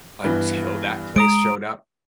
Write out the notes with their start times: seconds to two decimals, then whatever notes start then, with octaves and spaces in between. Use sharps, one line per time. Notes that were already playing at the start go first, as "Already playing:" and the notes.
0.24 G2 E3 B3
1.16 G#3 A#5 D#6 D7